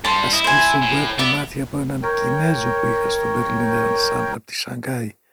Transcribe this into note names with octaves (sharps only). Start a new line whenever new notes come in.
G2 G3 A5 C6
E4 D#5
C5 G#5
A2
B3 D5 E5
A#4 C#5 G5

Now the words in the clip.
ασκήσεων που έχω μάθει από έναν Κινέζο που είχα στο Berliner Ensemble από τη Σανγκάη,